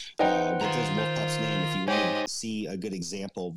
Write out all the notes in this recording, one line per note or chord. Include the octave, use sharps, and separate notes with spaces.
D#4 B4 C5 F#5 G5
D#3 F4 A#5
C5
D#4 G4 G#4 C5 C#5 D#5 G#5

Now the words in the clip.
uh, get those Wolf Pups named if you want to see a good example of